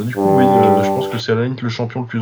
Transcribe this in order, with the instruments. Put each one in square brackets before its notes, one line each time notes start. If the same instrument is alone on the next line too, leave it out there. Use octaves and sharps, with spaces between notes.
[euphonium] G2